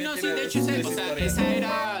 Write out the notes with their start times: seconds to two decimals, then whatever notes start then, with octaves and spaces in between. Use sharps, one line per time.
0.22 G4 F#6 A6
0.54 A#2 A#3 B3 C#4 D4 F#4
0.86 C4 A4
1.18 A#1 D#2 D3 F3 F#6
1.36 G3 G#3 B3 C#4 D#4 C5
1.68 D5 D#5 C6 C#6 E6 A#6